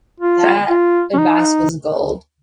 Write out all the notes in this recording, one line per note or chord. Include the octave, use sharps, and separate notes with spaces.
F4
F4
C#4
D#4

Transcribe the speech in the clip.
That so. advice was gold.